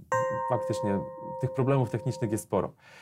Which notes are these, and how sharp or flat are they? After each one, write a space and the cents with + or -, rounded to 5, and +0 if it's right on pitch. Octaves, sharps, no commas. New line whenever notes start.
C5 +0 A#5 +0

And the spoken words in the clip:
faktycznie tych problemów technicznych jest sporo.